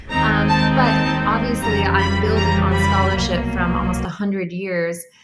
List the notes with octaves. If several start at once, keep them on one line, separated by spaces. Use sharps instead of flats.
D#2 D#3 G#3 C4 D#4 A#5
A5
A5
F2 C#3 E3 G3 A#5
B5
A#5
B5
C2 B2 F#3 A#3